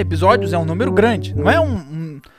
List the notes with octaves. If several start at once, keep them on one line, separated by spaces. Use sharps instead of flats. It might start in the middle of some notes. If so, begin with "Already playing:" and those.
Already playing: F#2
G2 G3
F#3
F#2 D3